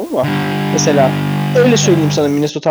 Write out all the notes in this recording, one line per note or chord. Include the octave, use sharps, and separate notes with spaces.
D3 G3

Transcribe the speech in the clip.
ama mesela öyle söyleyeyim sana Minnesota